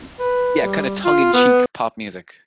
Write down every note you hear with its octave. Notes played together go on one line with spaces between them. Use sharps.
B4
G3
F4
B3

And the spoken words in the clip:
Yeah, yeah kind of tongue-in-cheek pop music.